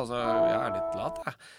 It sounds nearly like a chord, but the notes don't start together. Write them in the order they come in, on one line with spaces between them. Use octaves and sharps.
F#4 E4 E5 A4